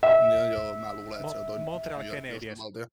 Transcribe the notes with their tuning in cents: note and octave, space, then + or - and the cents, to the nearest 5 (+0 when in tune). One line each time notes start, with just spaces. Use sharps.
E5 -20